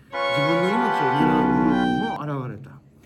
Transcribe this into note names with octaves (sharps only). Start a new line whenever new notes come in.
C#4 F4 B4 C#5 C#6
G4 F#5 A5
B1
G5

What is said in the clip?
自分の命を狙うグループも現れた。